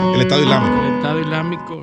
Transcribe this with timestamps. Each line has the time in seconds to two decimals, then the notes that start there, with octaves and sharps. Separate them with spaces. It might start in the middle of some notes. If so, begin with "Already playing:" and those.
Already playing: F#3
0.46 G#3
0.61 B3
0.76 B3